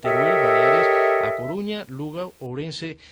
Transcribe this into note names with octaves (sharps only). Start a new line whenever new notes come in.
G4 A4 A#4 C#5 D#5 E5